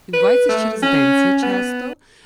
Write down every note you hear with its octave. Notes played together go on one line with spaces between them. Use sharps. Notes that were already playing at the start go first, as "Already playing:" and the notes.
B4
A3
C#4
B3